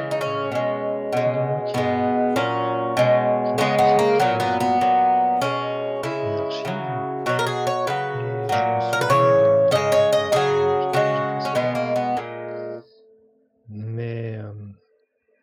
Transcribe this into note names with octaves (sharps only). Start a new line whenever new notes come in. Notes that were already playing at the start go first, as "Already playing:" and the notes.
Already playing: C#3 E3 G#3
D#4
C#4
B2 G#3
B2 G#3
B2 G#3 B3
A#2 F#3 C#4
B2 G#3
C#3 G#3 B3
B3
A#3
A#2 F#3 B3
B3
B3
A#2 F#3
B2 G#3 C#4
C#3 G#3 E4
C#3 F#3
B2 F#3 F#4
A#4
G#4
C#5
C#3 F#3 B4
A#2 F#3
A#4
B4
C#3 E3 C#5
C#3 G#3 D#5
C#5
D#5
C#3 F#3 G#4
C#3 G#3 F#4
C#4
B2 G#3 B3
A#3
B3
A#2 G#3